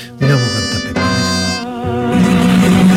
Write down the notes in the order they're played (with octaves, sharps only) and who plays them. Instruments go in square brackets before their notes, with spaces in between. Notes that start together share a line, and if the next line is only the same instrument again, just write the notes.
[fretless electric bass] C3 A3 [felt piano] B3 [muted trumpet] D5
[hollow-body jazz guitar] F#2 [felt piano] B3 C4 [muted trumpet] C5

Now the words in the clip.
Mira cómo canta Pepa, mira.